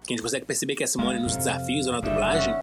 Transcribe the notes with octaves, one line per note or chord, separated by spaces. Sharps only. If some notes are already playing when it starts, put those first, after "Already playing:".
G#3 B3 F5
F2 C3
F#1 D3 G3 D4 D#4 E5
C#4 F#5 C#6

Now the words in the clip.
que a gente consegue perceber que a Simone nos desafios ou na dublagem.